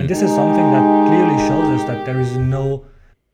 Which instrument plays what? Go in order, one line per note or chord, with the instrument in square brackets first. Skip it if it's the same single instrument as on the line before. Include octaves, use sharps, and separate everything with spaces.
[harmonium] D#3 D#4 [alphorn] G#3 [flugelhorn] G4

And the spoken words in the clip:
And this is something that clearly shows us that there is no